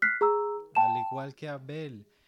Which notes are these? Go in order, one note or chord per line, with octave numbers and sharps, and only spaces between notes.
F6 F#6 B6 C7
G#4 A#5 E6
G5 A5 E7